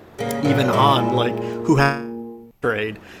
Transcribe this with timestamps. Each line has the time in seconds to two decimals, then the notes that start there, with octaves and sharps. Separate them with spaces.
0.19 C#3 A#3
0.45 A#2 F#3 F4
0.73 A#2 G#3 E4